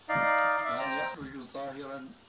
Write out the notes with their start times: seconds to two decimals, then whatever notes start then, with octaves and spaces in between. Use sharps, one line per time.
0.09 D#4 D5 D#5 F5
0.64 D5 E5
0.79 C5 G5 A#5